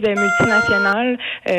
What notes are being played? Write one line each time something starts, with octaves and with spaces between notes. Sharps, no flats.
F5
A#4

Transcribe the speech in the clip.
multinationales,